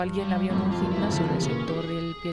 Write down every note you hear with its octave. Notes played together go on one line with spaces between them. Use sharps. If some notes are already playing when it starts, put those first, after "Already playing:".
Already playing: G2
G3
F2 G#2 G3
F2
F4
G2
E4
F2 G#2
C#3 F3 E4
F3
C3 E3
A#2 C#3 C#4
G4
G#4